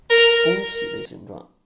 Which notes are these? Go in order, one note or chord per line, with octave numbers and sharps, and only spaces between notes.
A#4